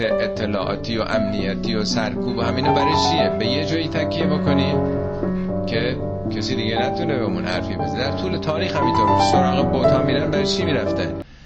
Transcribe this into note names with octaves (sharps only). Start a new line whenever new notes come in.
C#5
G3 D5
F#2
D3
F#2
B2 E5
F#3
F#3
B2
G3
F#2
A5
C#3 G5
B5
F#2 A5
F#5
G3 E5
G2
E3
G2
F#3
F#2
C#3
F#2
F#3
G2
D3
G2
A2
G3
G3 G5
A2
F#3
F#2
D3 G5
F#2
G3
G2
B5
E3 A5
B5
G2 A5
G5
F#3 F#5
E2
D3 E5
E2
G3
F#2
E3 D5